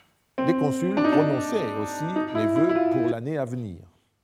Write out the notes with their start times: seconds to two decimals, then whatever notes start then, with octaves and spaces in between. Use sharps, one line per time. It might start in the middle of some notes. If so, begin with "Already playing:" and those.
0.38 C4
0.97 D4
1.04 D#4
1.12 D4
2.16 D#4
2.35 E4
2.56 E4
2.69 E4
2.75 F4